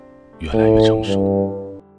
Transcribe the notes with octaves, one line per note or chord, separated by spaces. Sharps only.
A2
G2